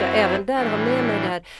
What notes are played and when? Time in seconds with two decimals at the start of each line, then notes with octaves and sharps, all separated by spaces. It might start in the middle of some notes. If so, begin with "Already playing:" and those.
Already playing: F#2 F#3 C4 E4
0.54 A2 E3 G3 D4